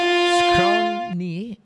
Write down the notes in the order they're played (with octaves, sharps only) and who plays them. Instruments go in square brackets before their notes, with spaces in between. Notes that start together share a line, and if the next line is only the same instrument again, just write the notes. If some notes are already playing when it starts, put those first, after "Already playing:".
Already playing: [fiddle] F4